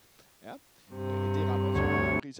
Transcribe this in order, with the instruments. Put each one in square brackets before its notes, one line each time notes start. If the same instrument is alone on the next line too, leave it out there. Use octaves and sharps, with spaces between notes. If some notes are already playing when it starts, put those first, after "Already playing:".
[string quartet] G2 C3
[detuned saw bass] D2 [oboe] C#5